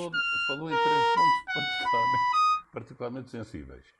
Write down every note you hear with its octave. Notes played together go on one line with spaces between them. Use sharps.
F6
A#4
B5
F#5
B5
D#6